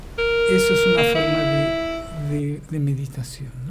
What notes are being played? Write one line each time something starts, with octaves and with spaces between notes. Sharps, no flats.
A#4
A#3
E4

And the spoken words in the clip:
eso es una forma de, meditación.